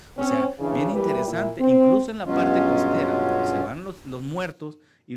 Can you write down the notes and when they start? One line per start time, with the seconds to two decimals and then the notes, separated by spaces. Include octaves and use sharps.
0.17 C4 C#4
0.59 C#3 E3 D4
0.92 E3 G3 A#3 E4 G4 B4
1.28 A#2 E4
1.60 C4
2.26 G2 B2 F#3 G#3 C#4 F4